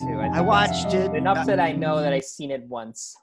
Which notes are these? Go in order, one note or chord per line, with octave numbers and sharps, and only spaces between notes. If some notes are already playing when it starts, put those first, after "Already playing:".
Already playing: F2 C3 D#3 A5
F2 G#5
F#5
C3 F5
E5
G3 D#5
C3
C#3
E3